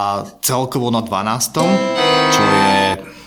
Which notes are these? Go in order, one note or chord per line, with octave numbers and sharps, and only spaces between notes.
C4 E4
D#3 B4 F#5
A5